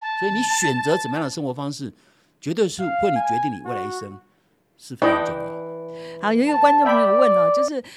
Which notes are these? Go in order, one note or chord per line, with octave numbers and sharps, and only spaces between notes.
A5
F5
G#5
F#4
E3 D4 D#5 G5
A5
D5 E5 G5 B5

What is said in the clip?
所以你选择怎么样的生活方式，绝对是会你决定你未来一生是非常重要的。好，有一个观众朋友问呢，就是